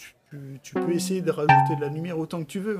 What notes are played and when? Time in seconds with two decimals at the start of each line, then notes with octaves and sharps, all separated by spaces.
0.75 F#3 C4
1.49 C#3 G5 A5 A#5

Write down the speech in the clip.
tu, peux essayer de rajouter de la lumière autant que tu veux.